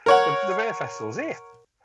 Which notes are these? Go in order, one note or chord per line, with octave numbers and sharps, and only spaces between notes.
A#4 C#5 F#5